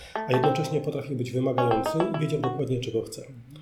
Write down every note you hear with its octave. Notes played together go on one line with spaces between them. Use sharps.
A3
A3
C4
C#4
C4
D#4
E4
E4
F#4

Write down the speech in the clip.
a jednocześnie potrafił być wymagający i wiedział dokładnie, czego chce.